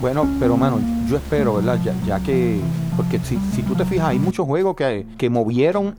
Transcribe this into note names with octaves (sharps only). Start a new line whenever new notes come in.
C#2 C#4
C4
C#3
B3
C#2 A#3
C#2
A3
B2 G#3
F#3
B2 F3
F#3
C#2 F#3
C#2 F3
C3 E3
C3 F3
C#2
G3
C3 G#3
G3
F3
B1 F#3
B2 G3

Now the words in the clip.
Bueno, pero mano, yo espero, ¿verdad? Ya, ya que, porque si, si, tú te fijas, hay muchos juegos que, que movieron